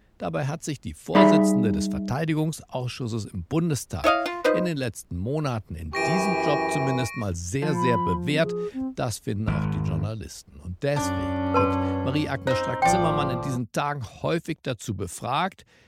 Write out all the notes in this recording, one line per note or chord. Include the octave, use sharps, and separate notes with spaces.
G3 D#4 G#4 D5 E5 B5
E4 C#5 D#5 F5
F4
F3 D#4 B4 C5
F#2 E3 E4 G4 C#6 A#6 D7
F3
B5
C4
G#4
C4
G#1
F#2 C#4 D4 D5
B4 A5 C6
C4 D#4 C5
A1 F3 C5 D5 G5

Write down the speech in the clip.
Dabei hat sich die Vorsitzende des Verteidigungsausschusses im Bundestag in den letzten Monaten in diesem Job zumindest mal sehr, sehr bewährt. Das finden auch die Journalisten. Und deswegen wird Marie-Agnes Strack-Zimmermann in diesen Tagen häufig dazu befragt,